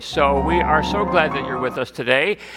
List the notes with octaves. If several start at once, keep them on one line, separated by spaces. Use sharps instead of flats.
C#2 C#3 F#3 C4 F#5
A#5
A5
A#5
D#2 D#3 F#3 C4 A#5
C6
C#6
D#6